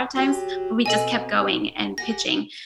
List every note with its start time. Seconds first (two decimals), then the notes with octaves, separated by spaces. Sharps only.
0.16 F#3 F#4 G4
0.86 B2 B3 C4 A4 D#5 G#5
1.98 G4 F#5 G#5 A#6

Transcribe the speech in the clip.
of times, but we just kept going and pitching.